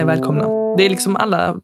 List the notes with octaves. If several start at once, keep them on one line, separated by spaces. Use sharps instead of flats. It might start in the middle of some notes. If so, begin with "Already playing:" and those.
Already playing: C3
A3
B3